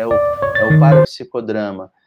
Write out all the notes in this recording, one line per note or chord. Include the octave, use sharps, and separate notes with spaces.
D5
C#5
A6
D#3
C5